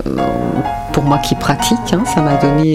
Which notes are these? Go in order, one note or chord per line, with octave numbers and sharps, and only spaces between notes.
F2 C#5 F5
D#3 G#3 B3
F#5
G#2 F5 G#5
D#3 A#3
A#5
B2 F5 G#5
F#3 A#3
A#2 F#5 A#5
G#3 B3
B5
C#3 F#5 A#5
D#5 F#5
F3 A#3 C#5 F5
A#4 C#5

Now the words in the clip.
euh, pour moi qui pratique, hein, ça m'a donné